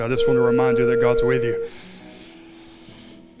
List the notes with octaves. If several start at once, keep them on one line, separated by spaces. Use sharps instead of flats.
A#4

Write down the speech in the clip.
I just want to remind you that God's with you.